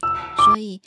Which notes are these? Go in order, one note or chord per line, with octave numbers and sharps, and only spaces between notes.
E6
D6